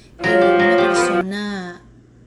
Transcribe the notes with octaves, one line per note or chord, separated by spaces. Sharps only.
F3 F#3
G4
F#3
G4
B3